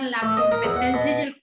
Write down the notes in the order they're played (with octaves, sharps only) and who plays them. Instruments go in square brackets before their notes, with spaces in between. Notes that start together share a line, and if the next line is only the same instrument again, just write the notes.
[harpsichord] A3
D#5
A#4
E2
F#5
B2